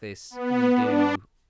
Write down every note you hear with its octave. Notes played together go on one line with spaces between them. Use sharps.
B3
D4